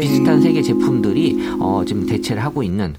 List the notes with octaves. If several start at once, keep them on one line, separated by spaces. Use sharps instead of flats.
G#3 C4 D#4 F4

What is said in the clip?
비슷한 색의 제품들이 어, 지금 대체를 하고 있는.